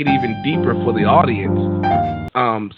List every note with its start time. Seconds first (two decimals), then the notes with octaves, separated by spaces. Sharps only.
0.07 G1 G5
0.53 G2 F3
0.99 G1
1.45 G2 F3
1.83 G5
1.90 D#2 F5